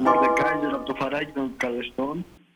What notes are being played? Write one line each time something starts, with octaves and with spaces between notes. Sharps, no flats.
E4 B4 D#5 G#5 C6 D6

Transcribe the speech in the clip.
Μορδεκάιζερ από το φαράκι των καλεστών.